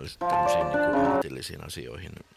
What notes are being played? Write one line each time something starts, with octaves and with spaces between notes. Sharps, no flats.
F3
A5
D5
D5
D4
C#3
F#3